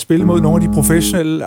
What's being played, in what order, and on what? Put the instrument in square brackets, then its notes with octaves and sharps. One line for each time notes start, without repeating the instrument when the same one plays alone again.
[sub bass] B1 [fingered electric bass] G#2